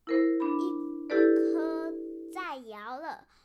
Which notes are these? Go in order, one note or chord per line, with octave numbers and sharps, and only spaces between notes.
E4 A#4 C5
D4 B5
E4 G4 A4 B4 D5